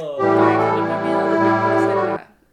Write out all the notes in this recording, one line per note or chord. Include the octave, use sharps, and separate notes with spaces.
A2 E3 G3 G4
F#4
A4
E4
A2 G3
F#4